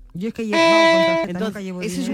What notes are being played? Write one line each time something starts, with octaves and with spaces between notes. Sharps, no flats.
E4